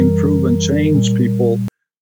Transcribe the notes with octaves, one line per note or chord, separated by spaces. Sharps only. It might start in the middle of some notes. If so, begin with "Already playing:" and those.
Already playing: F#2 E3 G3 A#4
A#2 G3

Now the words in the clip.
improve and change people.